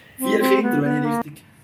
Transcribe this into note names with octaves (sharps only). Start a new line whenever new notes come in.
C4
C4
B3
B3
A#3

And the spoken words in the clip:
Vier Kinder, wenn ich richtig